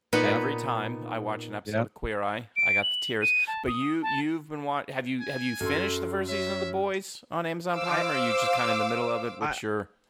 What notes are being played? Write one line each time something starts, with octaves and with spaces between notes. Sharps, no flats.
A#2 B3 D#4 F#5 B5
D7
F#7
D#7
A5
D#6
A5
G#5
F#2 A4 C6
C#5 E5
C5 F5 D6 E6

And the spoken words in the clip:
Every time I watch an episode Yep. of Queer Eye, I got the tears. But you you've been wa- have you have you finished the first season of The Boys on Amazon Prime, or are you just kind of in the middle of it? What's I- your